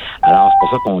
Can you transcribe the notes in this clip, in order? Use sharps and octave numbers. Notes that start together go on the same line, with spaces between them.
G5
B5